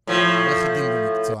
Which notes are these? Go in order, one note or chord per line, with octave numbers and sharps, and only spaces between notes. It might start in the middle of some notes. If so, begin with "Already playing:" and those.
A2 F3